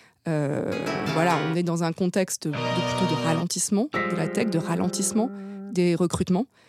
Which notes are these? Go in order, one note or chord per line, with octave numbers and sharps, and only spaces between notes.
C#4 G#4
F#3 A3 E4 F#4 G4
C#3 F3 C4 E4 F5 A5
F4 G4 A#4 B4 C#5 F#5
B1 B2 A#4 D5 D#5
F3 G3 G#3 E6 A#6 B6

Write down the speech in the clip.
Euh, voilà, on est dans un contexte de plutôt de ralentissement de la tech, de ralentissement des recrutements,